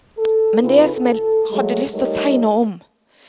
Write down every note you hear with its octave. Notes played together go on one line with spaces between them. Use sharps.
A4
C#3 C4 C#4 D#4 F4 B4
A4
F#3 G#3 A3
G3 A3 D#4 A#4 C#5 D#5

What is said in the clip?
men det som jeg hadde lyst til å si noe om,